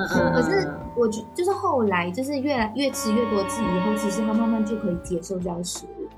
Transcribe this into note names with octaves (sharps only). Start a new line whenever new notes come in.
E2 C5 D5
C#4 D4 A#5 C#6